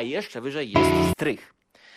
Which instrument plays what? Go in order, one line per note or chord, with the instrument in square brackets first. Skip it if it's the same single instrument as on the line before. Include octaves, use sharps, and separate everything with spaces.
[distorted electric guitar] F2 G#3 [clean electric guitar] D3 E4 [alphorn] F#4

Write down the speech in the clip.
jeszcze wyżej jest strych.